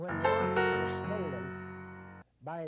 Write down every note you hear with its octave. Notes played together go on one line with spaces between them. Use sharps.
F#1
A4 C5
F#3
F#4 A#4
F#1
F#3